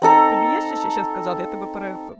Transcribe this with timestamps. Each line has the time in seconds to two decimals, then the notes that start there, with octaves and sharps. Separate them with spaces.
0.02 C4 D#4 A4 A#5